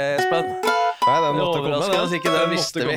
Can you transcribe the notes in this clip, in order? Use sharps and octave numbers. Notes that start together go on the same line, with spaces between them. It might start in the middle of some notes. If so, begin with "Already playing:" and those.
F#4
A4 B4 F5
B5
C5
C#5 E5